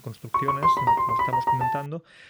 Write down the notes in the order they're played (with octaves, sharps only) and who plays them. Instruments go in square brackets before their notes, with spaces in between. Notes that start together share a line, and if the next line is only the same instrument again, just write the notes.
[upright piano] C#6
C#6
C6
B5
A#5
C6
C6
B5
A#5
A#5
A5